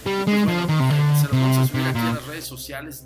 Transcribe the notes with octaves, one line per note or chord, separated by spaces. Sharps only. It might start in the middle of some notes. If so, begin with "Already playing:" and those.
G3
G#3
F3
D#3
C3
D3
C3
C3
A#2